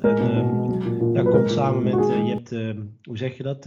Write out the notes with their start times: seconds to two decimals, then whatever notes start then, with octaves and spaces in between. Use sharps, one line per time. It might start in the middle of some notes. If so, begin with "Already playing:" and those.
0.04 G#3 A#4
0.20 B2
0.36 B2
0.52 G#3
0.68 F#3
0.85 A#2
1.01 A#2
1.17 F#3
1.26 B4
1.34 G#3 A#4
1.50 A#2
1.66 A#2
1.82 G#3
1.93 F#4
1.98 D#3 G#4
2.15 G#3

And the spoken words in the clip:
En um, ja, komt samen met, uh, je hebt, uh, hoe zeg je dat?